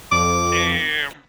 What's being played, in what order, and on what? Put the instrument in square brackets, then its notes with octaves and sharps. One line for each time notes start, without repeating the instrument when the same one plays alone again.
[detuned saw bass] F2 [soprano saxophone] D6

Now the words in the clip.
Eh,